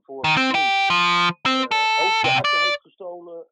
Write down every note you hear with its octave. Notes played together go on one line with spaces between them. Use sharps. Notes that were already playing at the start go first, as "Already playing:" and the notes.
D#3
C4
G4
F3
C4
A4
C3
D5